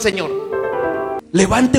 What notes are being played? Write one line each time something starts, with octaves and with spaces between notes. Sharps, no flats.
G4
G4
A4
G4 A4 C5
A4 C5
F#4 G4 B4
E4 G4
E4 G4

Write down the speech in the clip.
Señor. Levante